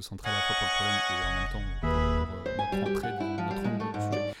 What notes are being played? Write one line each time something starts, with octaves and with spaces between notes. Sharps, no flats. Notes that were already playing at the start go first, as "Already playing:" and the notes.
C#5 D#5 F#5 G#5 C#6
F1
E1 D#2 G#4 B4 E5
C5
G#5
G3
G4
F#5
E4
F3
G3
G#3
A3
G#2
D5